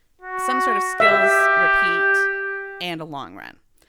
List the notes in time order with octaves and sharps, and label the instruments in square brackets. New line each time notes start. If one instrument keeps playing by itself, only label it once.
[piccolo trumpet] F#4
[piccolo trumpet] G4 [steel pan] E5